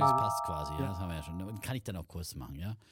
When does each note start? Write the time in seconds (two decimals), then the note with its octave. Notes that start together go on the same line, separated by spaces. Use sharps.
0.01 E5 F5 G#5 A#5 D6 E6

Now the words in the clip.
das passt quasi, ja, Ja. das haben wir ja schon. Kann ich dann auch kurz machen, ja?